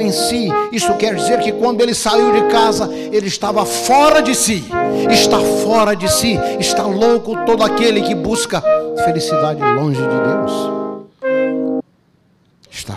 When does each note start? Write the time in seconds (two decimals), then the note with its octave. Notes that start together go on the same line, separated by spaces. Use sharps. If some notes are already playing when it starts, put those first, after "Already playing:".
Already playing: D#3 A#3
0.15 F4
0.49 G#4
0.81 D#3 G#3 C4 F4
1.14 F4
2.11 D#3 C4 G#4
3.42 A#2 A#3
4.07 D#4
4.72 C3 D#3 G#3 C4 F4
5.05 F4
5.70 D#4
6.02 A#2 G#3 C4 D#4
6.35 F4
6.68 F4
7.01 G#4
7.33 D#3 C4 F4
7.66 G#4
7.98 F4
8.31 A#4
8.63 D#3 A#3 D#5
8.96 F5
9.29 D#5
9.60 G#4
9.93 C3 D#3 G#3 C4 A#4
11.24 D#3 C4 C5